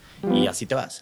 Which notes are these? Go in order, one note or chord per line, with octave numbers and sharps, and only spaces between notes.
F3 G3 B3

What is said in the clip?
Y así te vas.